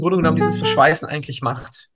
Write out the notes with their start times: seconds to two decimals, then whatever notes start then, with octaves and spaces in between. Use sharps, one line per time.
0.22 A2 F#3 B3
0.40 G#4
0.63 A4